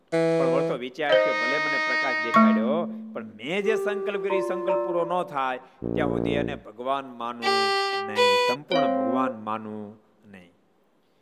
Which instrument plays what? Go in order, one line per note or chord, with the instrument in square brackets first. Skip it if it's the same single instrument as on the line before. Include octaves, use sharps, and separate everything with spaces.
[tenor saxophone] E3
[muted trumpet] D#4 [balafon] C5 D#5
[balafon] A3 C#6
[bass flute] G4
[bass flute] F4 [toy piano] F#4 D5 A#5
[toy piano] D5 A#5 E6
[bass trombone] A#1
[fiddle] G4
B4
[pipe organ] C4 [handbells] C#5 F5